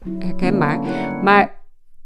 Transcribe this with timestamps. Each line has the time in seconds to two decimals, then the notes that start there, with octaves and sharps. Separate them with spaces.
0.05 F#3 E4
0.42 D3 A#3 B3 C#4 D4 E4
0.84 G3 E4 A#4 C#5 F#5
1.33 G#3 C#4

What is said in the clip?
herkenbaar. Maar